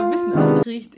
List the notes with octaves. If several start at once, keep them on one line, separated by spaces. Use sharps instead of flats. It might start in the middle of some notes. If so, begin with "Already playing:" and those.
Already playing: F4
C3 D#3 G#3 B3 D4